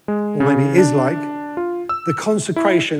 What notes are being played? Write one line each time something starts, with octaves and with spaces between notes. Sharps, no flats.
G#3
C#3
D4
F4
E6
E4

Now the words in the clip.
or maybe is like, the consecration